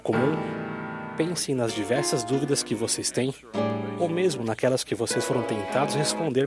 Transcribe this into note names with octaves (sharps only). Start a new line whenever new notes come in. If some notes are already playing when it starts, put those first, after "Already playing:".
G2 B2 D#3 E3 G3 A3
F#3 A4 D5 F5
D#4 F4 G#4
B3 D4 F4
F#3
A2 G3 D4 D#4 G#4 D5
A#2 C#4 E4 B4
G#2 B2 G#3